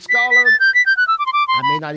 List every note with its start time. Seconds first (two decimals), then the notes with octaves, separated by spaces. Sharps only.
0.09 B6
0.30 B6
0.45 A6
0.60 G6
0.74 B6
0.86 G6
0.97 F#6
1.08 E6
1.19 D6
1.26 C6
1.33 D6
1.48 C6
1.62 B5